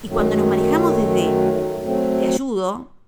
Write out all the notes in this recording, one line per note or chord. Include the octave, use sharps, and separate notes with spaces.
F#2 D#3 F#3 A3
F#3 A3 C4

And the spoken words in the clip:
Y cuando nos manejamos desde te ayudo,